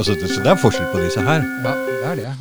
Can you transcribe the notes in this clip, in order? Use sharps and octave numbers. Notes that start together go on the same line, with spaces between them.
G4
C4
C4
C5
G4
C4
C4
C5
G4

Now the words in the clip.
Altså, det, så det er forskjell på disse her. Ja, det er det.